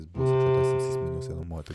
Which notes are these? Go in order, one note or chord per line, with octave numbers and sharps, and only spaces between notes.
C3